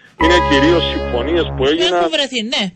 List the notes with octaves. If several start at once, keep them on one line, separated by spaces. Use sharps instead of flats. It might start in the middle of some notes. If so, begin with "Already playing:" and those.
C#2 G#4 C#5 B5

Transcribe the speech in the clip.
Είναι κυρίως συμφωνίες που έγιναν Έχουν βρεθεί, ναι.